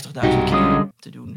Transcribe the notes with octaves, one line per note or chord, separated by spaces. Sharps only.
B1 G2 C3 D#4 F#4 G4
D3 G3 G#3 C#4 F4 D#6